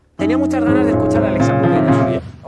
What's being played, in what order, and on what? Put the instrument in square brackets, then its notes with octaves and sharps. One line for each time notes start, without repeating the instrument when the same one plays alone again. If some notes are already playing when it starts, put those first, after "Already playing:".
[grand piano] F#2 [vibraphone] D#4
[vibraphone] D#4
C#5
[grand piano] F2 G#2 [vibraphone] G#4
[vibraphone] C#5
[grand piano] F#2 A#2
[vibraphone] C#5
[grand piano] G#2 C3 [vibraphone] F#3
[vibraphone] C4
[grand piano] A#2 C#3
[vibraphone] F#3
[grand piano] C#3 F3 [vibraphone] F4
[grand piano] C3 D#3 [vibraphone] F4
[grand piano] A#2 C#3
[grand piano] C3 [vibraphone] F4